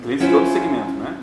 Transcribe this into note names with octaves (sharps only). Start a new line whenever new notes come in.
F#3 C#4 E4 F4 B4 C5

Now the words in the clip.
Clientes de outro segmento, né?